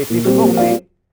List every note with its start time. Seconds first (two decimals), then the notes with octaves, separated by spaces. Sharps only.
0.10 A#2
0.25 G3 C4 G4 C5
0.41 A#3
0.57 F4 D5 F5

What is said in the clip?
été formée